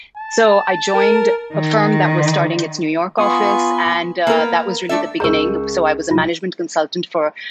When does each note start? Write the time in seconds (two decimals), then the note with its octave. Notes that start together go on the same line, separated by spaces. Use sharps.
0.17 A5
0.92 A#4
1.53 D#3
3.18 B3 F4 B4 G#5 C6 C#6 D#6
4.27 A#3 B3 A#4 B4
4.89 A3 D4 A4 E5
5.20 C#2 G#4 A#4 D#5 A#5 C#6 G6
6.11 C2 F3 F4